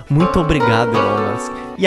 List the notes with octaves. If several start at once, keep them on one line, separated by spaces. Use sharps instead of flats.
D3 C4 C#4
A#4 B4
B3 C#4 F#4 G4
A4